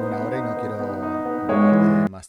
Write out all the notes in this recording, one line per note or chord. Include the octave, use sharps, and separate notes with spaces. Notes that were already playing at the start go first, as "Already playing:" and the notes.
Already playing: B3 D#4 C5
B3
D#4
B3
B3
D#4
B3
G#3 C#5
E3